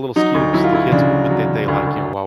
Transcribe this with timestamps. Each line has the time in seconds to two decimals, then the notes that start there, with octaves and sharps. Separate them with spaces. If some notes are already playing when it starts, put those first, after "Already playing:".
0.16 F#3 D#4
0.34 D2
0.53 F#3 E4
0.64 F4
0.73 D2 E4
0.92 C#3 D4
1.11 F#3
1.30 F#3
1.49 C#3
1.68 D2
1.87 D2